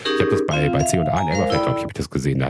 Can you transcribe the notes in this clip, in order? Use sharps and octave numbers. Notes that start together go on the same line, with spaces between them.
C#4 D#4 G4 G#4 A#4
C4 F4 F5
E5 F5
G#5 A#5
G#3 A#4 C5 F5
E4 A4 D5 G5 B5